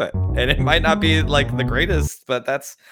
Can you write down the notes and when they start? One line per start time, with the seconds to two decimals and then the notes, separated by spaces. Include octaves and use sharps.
0.14 F#2
0.29 B1
0.45 D#1
0.59 C3
0.70 F1
0.87 G#3
1.03 F#2
1.22 G1
1.38 A#2
1.52 B2
1.68 G1
1.90 D2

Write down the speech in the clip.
it and it might not be like the greatest but that's